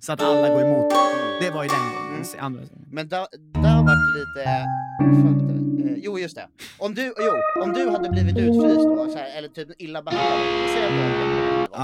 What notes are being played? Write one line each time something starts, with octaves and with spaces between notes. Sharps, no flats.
D4 A4
G4 C#5
F#4 D6
D#2
F6
C3 G5 G#5
C#3 G3 C#4 D4 E4
D#5
F4
F#2
A#3
D#4
F4 G#4